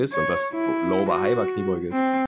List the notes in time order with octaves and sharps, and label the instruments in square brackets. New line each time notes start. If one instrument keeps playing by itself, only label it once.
[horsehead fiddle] C#5
E4
F#4
C4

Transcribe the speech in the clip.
ist und was Lower Hyper Kniebeuge ist.